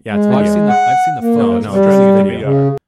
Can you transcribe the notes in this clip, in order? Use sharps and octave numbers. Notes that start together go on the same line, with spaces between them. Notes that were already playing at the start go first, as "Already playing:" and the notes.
G#3
F#5
A#3
G3
C#3